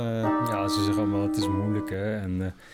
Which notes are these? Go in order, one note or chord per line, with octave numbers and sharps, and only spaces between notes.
D#4 G4 D5 E6
B4